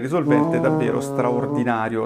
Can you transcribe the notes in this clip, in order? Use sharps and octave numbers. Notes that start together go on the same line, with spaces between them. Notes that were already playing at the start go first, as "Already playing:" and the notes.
D3
E3
D#3
C#3
D3